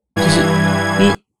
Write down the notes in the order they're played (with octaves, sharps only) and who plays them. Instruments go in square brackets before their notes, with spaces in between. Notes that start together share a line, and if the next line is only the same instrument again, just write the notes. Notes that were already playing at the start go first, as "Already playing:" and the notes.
[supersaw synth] G2 E3 G#6